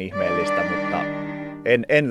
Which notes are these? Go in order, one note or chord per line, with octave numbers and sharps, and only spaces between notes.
D#3 G3 D4 D5